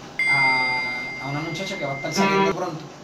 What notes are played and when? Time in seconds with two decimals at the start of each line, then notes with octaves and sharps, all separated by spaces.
0.19 C7
2.16 G3